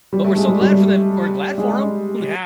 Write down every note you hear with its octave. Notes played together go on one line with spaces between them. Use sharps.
G3
A3
G#3
G3
G3
G#3